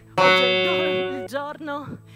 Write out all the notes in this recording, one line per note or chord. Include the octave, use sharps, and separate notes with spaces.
F#3